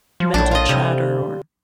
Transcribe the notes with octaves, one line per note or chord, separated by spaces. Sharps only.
F3
A#1 A2 D4
F4 D#5
C3 G3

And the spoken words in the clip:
mental chatter or